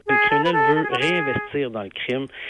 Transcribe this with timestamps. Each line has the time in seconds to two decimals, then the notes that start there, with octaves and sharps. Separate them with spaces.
0.07 G#4
0.30 A4
0.44 B4
0.52 A4
0.75 A4
0.83 G#4
0.91 F#4
0.99 G#4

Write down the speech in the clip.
que le criminel veut réinvestir dans le crime